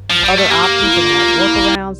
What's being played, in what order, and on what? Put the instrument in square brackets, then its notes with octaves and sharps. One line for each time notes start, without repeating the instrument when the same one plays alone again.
[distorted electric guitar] F3
G3
A3
[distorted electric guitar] A#3 [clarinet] G4
[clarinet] E4
F4
E4